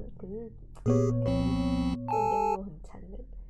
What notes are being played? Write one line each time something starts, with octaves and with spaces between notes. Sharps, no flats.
A#2 B3 G4 G#4 C#5
C2 F3 C4
A4 G#5 A5